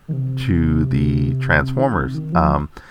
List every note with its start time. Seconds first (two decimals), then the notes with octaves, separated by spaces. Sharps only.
0.08 D#3
0.13 C3
1.60 C3
1.78 D#3
1.96 C3
2.14 D#3
2.32 F3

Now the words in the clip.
to the Transformers? Um,